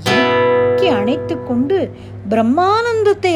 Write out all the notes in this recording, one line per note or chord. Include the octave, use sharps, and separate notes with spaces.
B2 B3 E4